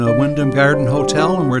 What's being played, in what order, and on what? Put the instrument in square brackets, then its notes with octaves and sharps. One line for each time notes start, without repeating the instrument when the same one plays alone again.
[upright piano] D3 D5
G3
D4 C5
G4
G3
F#4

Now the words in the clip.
a Wyndham Garden Hotel, and we're